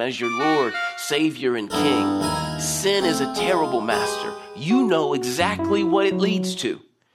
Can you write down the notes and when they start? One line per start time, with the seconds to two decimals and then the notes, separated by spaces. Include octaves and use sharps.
0.23 D6
0.40 F#4
0.74 F5
1.70 G2 B3 E4 A4 A#4
2.20 D#2 E4 A#4 G#5 A#5
3.00 A3 C4
3.36 G#3 F4
3.90 G#3 G4 B4 D#6
4.71 F#4
5.40 F#2
5.59 E4
6.11 F#3